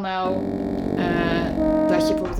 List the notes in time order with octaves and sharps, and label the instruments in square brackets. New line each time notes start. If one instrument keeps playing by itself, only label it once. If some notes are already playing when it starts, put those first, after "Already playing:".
[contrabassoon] F#1 [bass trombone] G2
[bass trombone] G1
D#4